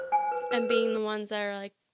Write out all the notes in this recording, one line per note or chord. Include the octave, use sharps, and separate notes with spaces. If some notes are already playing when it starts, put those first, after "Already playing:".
Already playing: C5
G#5
B4
B4
B4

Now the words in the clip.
and being the ones that are like